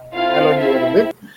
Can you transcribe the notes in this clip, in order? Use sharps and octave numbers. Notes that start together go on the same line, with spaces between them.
C4 E4 F4 A4 F5
E4 E5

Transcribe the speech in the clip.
மேலோங்கி வருது.